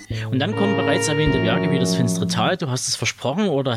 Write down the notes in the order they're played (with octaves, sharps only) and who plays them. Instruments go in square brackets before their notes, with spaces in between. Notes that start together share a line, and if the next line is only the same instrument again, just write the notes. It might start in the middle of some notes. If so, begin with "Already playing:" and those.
[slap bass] A2
[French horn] C#3 [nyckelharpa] A#4
[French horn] F#2 [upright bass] F3